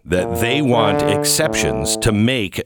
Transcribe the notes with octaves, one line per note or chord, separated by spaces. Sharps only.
A#2
D3
A2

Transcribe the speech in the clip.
that they want exceptions to make